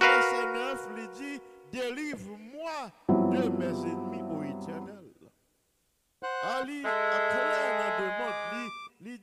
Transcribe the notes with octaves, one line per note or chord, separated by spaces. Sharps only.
F#4 A#4 B4 F5
G2 F3 F#3 B3 C4 E4
C5 F#5 F#6
G#3 A4 E5
D6